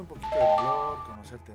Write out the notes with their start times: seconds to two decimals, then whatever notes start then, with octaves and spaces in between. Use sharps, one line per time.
0.23 A5
0.32 D#5
0.41 G5
0.49 A5
0.58 D6